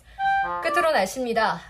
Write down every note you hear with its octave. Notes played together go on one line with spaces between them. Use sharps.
G5
F3
D5